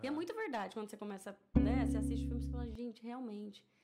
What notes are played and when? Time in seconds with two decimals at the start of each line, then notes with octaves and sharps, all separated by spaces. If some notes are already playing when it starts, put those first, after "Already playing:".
1.55 C#2 B3 C#4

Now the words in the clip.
E é muito verdade, quando você começa, né? Você assiste o filme, você fala, gente, realmente.